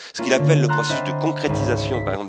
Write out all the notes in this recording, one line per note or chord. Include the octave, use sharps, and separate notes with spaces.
A3 A#3 C#4 F4
D3
F#5 A5 A#5 C6 F6 F#6
C4 D4 E4 C5 D#5 E5
G#1 C#2
B6